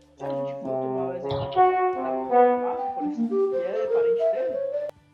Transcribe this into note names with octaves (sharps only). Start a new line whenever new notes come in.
C#3
C3
C#3
F#4
C3
B3
G5
D4
A#3
G4
C5
A4
A#4
E5
C5
C#5
D5